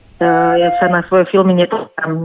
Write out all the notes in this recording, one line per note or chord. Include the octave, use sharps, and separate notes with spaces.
F#5
F5